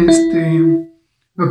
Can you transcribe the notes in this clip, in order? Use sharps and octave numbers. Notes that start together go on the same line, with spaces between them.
E4